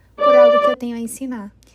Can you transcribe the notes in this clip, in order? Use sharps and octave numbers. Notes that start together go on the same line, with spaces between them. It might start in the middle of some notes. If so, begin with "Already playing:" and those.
D5